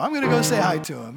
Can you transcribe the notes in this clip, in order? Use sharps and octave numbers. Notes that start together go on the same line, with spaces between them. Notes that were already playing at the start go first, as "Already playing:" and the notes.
C3 D#3 G3 C4 C6
D#3 A#3